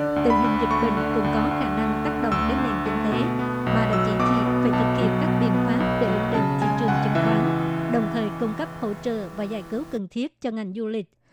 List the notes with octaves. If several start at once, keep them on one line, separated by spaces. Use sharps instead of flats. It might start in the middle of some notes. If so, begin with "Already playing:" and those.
Already playing: D3 D5
D2
B5
D2
A3 C#6
D3
D2
D2
A3
D3
D2 E6
D2
A3
B2
B3
B1
F#3 E6
B2 D6
B3
B1 A5
F#3
B2
B3
B1
F#3
C#3 A5
G#3 G#5
C#2 F#5
E3 E5